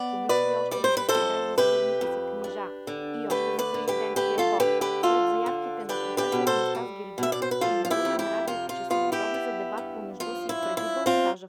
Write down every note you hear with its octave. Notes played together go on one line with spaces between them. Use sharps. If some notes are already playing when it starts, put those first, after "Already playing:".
Already playing: B3 D5
B2 B4 D5
G3 D5
C5
B4
A4 C5
F2
C3 G4 B4
F2
D4
D3
A3 G4 B4
B4 D5
D3
G4 B4
A3 G4 B4
F4 A4
D3 G4 B4
G4 B4
F3 F4 A4
D3
D4 G4 B4
G4 B4
B2
A4 C5
G3
B2 E5
D5
C5
B4
F3 F4 A4
F4
E4 G4
F2
E4 G4
C3 F4
F4
B3 F4
E4 G4
B3
G2
F3 F4
E4
D4
E4
C4 F4